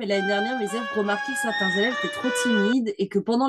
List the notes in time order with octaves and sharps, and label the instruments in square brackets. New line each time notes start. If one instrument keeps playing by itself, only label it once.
[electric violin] G5
C#5
G#5
A#6
D5
B4